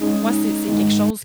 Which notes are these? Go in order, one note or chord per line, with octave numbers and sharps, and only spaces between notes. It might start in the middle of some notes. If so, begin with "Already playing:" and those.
Already playing: G#3 C#4 D#4 G#4
G#2 D#3 G#3